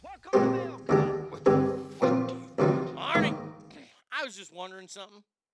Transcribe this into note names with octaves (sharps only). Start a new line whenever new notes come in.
A#2 G#3 C4 G4 C5
D#2 D3 G#3 D4 G4
G2 D3 G#3 C4 G4
A#2 F3 C4 F4
D2 C3 F3 C4 D#4
G#2 D#3 A#3